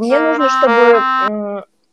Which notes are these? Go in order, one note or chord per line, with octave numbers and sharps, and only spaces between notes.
A#3
C4
A#3
C4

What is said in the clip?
Мне нужно, чтобы м-